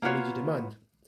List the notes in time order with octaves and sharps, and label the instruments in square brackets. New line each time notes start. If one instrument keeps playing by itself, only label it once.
[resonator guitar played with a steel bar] A#3 B3 F4 F#4 C#5